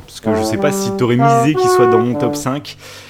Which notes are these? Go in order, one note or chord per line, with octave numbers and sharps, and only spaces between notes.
A2
G3
A#3
F#4
D3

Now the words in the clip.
Parce que je sais pas si t'aurais misé qu'il soit dans mon top 5.